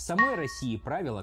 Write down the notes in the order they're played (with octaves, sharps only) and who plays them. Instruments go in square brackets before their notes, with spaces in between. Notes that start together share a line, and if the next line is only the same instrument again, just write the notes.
[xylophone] C#6 [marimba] A#6